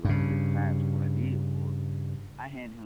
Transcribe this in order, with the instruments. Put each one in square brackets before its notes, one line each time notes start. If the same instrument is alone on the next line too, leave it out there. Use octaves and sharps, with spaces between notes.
[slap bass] G2 C#3